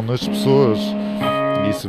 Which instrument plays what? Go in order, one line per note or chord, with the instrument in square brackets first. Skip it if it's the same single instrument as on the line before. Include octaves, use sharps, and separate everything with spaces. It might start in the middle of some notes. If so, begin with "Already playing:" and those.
[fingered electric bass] G#3 B3 C#4
[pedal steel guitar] C#3 C#4 D#5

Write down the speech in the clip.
nas pessoas. Isso